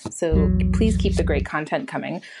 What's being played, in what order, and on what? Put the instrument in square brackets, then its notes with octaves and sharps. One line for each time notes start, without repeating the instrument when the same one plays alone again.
[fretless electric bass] A#1 E2 F#3